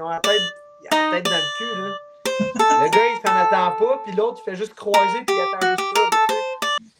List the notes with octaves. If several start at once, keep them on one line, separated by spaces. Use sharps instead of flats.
D5
D#4 D#5
D5
C5
A4
A#4
A4
A#4
G4
F#4
G4
A#4
A4
C5
D5